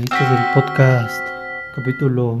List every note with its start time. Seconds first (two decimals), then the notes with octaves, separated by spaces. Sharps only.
0.11 C4 F#4 F6 B6